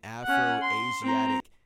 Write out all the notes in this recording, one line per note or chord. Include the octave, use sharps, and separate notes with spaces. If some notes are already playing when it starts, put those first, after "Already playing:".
C#4 F#5
C6
C4 A#5